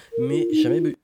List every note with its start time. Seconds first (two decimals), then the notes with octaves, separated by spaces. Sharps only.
0.13 A#4
0.31 F4
0.49 D#4
0.67 F4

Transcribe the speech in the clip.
mais j'ai jamais